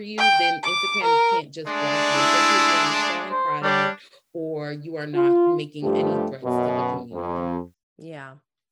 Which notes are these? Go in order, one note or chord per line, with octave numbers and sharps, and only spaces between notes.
G5
D6
A#4
G#3 A3 D4
E4
C5
G3 D4 C#5
F4
G2 F3 A3 G4
F#2 B2
F2